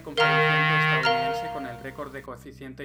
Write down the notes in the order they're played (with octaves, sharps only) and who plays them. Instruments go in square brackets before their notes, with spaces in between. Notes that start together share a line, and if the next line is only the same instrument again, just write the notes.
[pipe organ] D#3 [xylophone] A#4 F5 A#5 F6
[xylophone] A#4 F5 A#5 F6